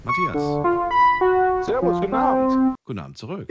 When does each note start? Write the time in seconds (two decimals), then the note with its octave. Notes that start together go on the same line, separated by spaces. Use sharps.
0.09 C#6
0.34 D3
0.64 F4
0.91 B5
1.21 F#4
1.82 F3
2.12 C4